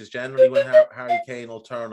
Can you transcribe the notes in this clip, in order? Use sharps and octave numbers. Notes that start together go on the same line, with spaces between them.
C5
C#5
D#5
F5